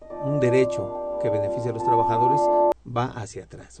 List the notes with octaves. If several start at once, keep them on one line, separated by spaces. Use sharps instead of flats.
D#5
F3 C4 D#4 D5
F3 C4 D#4
G3 A#3 D4 F5
G5
G3 A#3 D4
F3 C4 F4 F5
F3 C4 F4 A5
D#6
D6
G5
A3 D4 F4 F5
D5
A3 D4 F4 C5